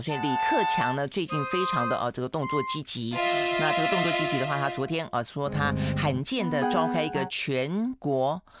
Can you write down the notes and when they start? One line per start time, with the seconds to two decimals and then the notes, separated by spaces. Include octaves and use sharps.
0.10 G#3 F#5 A5
1.30 C5 D#6
2.42 C6
3.13 F4 D#5 E5
5.45 G1 D2 G3 G#3 C4
6.40 B3
6.62 G#4 F#5 G5
7.15 F#3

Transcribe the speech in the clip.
所以李克强呢最近非常的啊这个动作积极。那那这个动作积极的话，他昨天啊说他罕见的召开一个全国